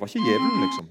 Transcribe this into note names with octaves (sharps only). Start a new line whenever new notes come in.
A#3 C6
C4
C#4